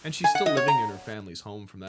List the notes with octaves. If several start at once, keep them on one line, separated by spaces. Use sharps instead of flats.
G#5
F#5
D#5
C#5
A#5